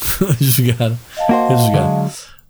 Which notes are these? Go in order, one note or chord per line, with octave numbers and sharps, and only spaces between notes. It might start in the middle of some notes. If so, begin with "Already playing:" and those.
D#5 F5 A5
A#3 F#4 C5
D3 F#3 G#3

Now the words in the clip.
a jogar. A jogar.